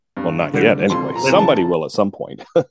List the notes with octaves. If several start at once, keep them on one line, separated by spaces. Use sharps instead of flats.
G2
D3 G3
F2 C6
A#5
C#3 E3
A5